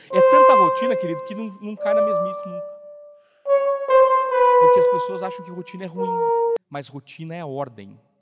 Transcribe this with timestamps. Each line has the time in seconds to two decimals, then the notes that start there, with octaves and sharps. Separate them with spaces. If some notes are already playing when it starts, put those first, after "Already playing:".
0.12 C5
1.80 D5
3.47 C#5
3.89 C5
4.31 B4
5.98 A#4